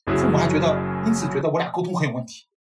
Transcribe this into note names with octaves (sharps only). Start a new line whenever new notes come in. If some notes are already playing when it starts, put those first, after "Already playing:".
F#1 F#2 F#3 E4 G#4